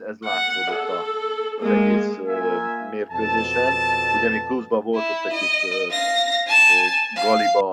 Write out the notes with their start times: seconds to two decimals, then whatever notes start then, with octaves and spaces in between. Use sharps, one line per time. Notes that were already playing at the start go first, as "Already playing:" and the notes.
0.25 F#5
0.71 A4
1.60 G#3 A#3
2.26 A#3 F4 A#4 E5 G#5
3.11 F2 B2 A4 A5
4.95 E4
5.33 D#5
5.91 F5 A#6
6.47 G#5 A5
7.16 F5